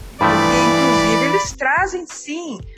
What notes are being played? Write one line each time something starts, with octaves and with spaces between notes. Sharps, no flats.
G2 E3 F3 A3 D5 B5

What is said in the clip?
Porque, inclusive, eles trazem, sim,